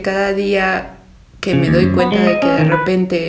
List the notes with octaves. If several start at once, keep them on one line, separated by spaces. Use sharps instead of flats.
C#3
D#2
F#2
B3
G#3
D#5
C#4
D#3
B4